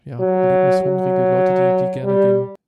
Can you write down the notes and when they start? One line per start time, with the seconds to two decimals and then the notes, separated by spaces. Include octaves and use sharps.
0.19 F#3
0.82 F#3
2.04 G3